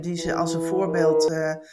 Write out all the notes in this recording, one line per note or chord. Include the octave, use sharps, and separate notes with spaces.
E3
D#3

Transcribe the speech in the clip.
die ze als een voorbeeld uh,